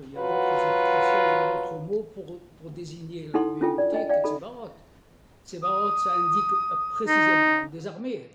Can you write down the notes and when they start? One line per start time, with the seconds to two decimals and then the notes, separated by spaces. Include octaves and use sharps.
0.17 F#3 F4 F#4 B4
3.34 D#4 E4 A4 F#5 C6
3.61 C#4 D4 F4 A4 G5
3.78 D5
3.92 D4 D#5 G5
4.10 D5 F5 G5
4.24 D#4 A4 B5
5.63 D#6
7.08 D#4